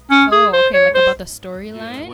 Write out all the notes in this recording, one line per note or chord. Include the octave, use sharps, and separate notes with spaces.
C#4
G#4
C5
C#5
C5